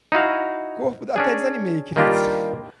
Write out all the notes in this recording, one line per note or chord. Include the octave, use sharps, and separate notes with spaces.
D#4 E4 F#4 F5
C#4 D4 G#4
D#3 G3 A#3 D4 F4 G4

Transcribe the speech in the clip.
Corpo, até desanimei, queridos.